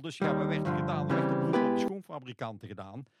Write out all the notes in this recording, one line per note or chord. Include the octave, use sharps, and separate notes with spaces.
D#2 D#3 G3
G2 D3 F3
C#3 E3 G3 C4
G#3 B3 E4 G4 B4